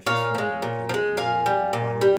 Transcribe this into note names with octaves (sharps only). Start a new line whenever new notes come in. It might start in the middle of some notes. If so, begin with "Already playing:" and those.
A#2 C#5 F5
F3
G#3
A#2
F3
G#3
A#2 F5 G#5
G3
A#2
G3